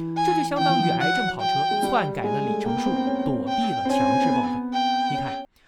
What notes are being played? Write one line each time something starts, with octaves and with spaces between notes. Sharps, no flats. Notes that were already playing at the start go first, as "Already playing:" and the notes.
Already playing: E3
G#5
E3 G5
F3
F3
F#3
F#5
G5
G#3
G3
G#3 G#5
A3
A#3 G5
B3
C4
C4
C#4
G5
C4
C#4 G#5
C4
C4
B3
B3
G5
C#4